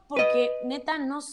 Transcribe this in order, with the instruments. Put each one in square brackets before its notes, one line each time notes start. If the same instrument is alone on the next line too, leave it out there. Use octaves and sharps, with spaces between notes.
[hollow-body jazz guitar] B4 D#5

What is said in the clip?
porque neta no,